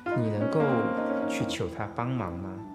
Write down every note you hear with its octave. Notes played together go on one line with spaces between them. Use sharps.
F4
D#4
C#4
A#3
C4
D#4
C#4
D#4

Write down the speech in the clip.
你能够去求他帮忙吗？